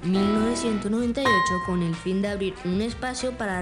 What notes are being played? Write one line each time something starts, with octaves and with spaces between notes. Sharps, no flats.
B2 G3 G#3 E4 F#4 G4 E6 B6
C6 A#6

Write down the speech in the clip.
1998 con el fin de abrir un espacio para